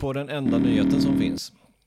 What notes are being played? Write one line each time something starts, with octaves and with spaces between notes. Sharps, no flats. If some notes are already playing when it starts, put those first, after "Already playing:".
D#1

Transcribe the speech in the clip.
på den enda nyheten som finns?